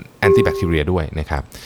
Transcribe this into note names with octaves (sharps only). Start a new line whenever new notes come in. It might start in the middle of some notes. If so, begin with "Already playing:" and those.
G4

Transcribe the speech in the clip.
แอนตี้แบคทีเรียด้วยนะครับ